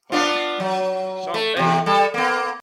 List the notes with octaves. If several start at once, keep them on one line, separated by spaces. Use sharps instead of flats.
B3 D4 F4
F#3
A3
E2 C3
G3 A4
A#3 B3